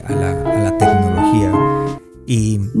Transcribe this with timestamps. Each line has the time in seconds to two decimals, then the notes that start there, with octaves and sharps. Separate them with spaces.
0.09 C#3
0.45 E4
0.81 G#3 F#5
1.17 D#4 A5
1.53 C#3 C6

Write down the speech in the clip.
a la, a la tecnología? Y